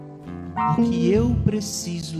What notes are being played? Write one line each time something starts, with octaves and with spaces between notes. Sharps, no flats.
F#5 A#5 C6 D6 E6
A#3 A#4
C#2 G2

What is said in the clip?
porque eu preciso